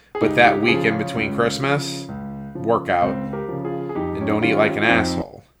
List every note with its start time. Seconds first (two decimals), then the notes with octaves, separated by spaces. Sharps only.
0.15 G#4
0.21 C#2 D#4 G4
0.45 D#4 G4
0.62 G4
0.68 C#3 F3 F4 G#4
0.91 C#4 F4
1.15 C#2
1.62 C#3 F3
2.08 C#2
2.55 C#3 F3
3.02 C#2 C4
3.33 G4 A#4
3.48 C#3 F3
3.65 F4 G#4
3.89 G#4
3.95 F2 D#4 G4
4.21 C#4
4.32 D#4
4.42 D#3 G3 C#4 F4
4.82 F4
4.88 F2 C4 D#4